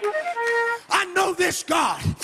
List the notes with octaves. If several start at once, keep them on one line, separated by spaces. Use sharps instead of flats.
G#4
D#5
F5
A#4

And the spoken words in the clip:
I know this God,